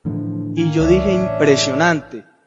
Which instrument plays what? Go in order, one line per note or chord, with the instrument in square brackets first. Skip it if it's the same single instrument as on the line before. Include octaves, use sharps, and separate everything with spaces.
[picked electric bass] A2 D3 E3 [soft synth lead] F3
[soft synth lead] D#3 [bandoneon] A#3 G#5
[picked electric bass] C#2 [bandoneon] C#4 D4 E5
[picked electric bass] A1 [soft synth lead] C#5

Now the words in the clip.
Y yo dije, impresionante.